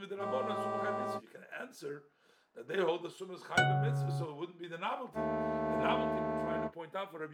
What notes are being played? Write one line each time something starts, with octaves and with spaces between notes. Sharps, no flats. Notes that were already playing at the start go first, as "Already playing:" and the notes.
A2 G#3 G4
C#3 F#5
D#2 A3